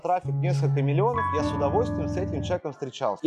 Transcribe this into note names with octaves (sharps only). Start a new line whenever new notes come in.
C#3
F#2 B5 C#6 G#6
E2 G#2 D4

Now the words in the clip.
трафик несколько миллионов, я с удовольствием с этим человеком встречался.